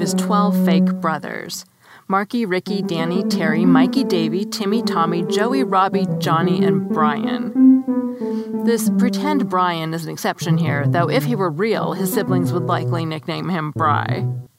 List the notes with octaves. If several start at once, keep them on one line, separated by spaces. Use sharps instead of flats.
G3
F#3
F#3
G3
B3
A3
G3
A3
C4
B3
A3
G3
A3
G3
A3
G3
A3
G3
A3
G3
F#3
E3
D3
F#3
G3
A3
B3
C4
B3
A3
A3
G3
D3
E3
B2
C3
D3
F#3
E3
F#3
B3
C3
B2
A2
B2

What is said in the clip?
his 12 fake brothers Marky, Ricky, Danny, Terry, Mikey, Davy, Timmy, Tommy, Joey, Robbie, Johnny, and Brian. This pretend Brian is an exception here, though if he were real, his siblings would likely nickname him Bry.